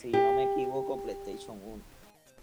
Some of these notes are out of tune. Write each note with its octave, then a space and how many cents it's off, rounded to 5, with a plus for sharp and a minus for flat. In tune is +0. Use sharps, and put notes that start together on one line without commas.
G4 +20